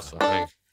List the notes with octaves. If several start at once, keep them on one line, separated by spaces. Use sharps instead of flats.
D4 A4 D5